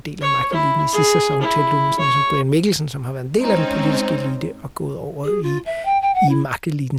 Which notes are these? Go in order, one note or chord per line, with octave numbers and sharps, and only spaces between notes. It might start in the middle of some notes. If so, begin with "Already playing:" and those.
C#5
E4
G#4
E4
C#5
G#3 C4 C#4 D#4 C5
G#4
F4
E5
G5
G5
F#5
E4